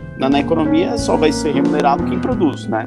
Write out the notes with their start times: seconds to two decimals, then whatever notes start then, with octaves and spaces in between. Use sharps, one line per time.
0.21 A#2
0.65 C#4
1.10 A#3
1.54 F3
1.99 B2